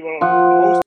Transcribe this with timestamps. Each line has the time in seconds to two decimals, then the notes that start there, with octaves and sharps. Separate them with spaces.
0.21 F3 F#5